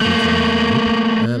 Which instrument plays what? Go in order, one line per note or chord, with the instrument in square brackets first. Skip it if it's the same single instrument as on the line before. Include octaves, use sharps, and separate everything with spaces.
[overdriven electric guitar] A3 A#3